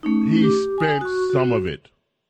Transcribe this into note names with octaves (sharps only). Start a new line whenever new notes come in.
A3 C#4 D#4
G4 D6
G#5 D#6
F#4 C#6
F#4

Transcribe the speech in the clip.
He spent some of it.